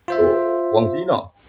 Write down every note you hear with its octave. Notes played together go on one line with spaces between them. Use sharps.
F4 C5 E5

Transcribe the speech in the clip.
loro. Wong zina